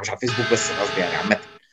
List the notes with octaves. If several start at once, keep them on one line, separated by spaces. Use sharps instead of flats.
A3 G#4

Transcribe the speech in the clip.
مش على الفيسبوك بس قصدي يعني عامة.